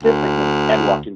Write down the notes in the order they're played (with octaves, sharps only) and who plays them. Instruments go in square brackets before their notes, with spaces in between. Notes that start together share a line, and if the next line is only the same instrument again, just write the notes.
[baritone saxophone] D2